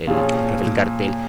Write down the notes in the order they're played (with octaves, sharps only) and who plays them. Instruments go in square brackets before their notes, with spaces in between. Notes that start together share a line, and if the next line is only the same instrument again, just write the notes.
[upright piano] A#2 F3 C#4 F4 G#4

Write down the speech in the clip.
el, cartel.